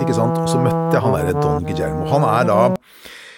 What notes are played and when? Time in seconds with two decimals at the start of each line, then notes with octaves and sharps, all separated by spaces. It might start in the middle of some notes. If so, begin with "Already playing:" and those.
Already playing: E3
1.01 C3
1.16 D3
1.31 D3
1.60 D#3
2.39 F3
2.49 F#3